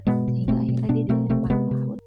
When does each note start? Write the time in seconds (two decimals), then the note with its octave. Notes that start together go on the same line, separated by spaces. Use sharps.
0.07 B2 G#3 B3
0.28 B2
0.48 B2 A3 C4
0.68 B2
0.89 B2 B3 D4
1.09 B2 A3 C4
1.29 C3 A3 C4
1.50 C3 G#3 B3
1.71 C3